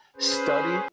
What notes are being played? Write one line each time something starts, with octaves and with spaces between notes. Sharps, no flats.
C#4 G#4 B4 C5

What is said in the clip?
Study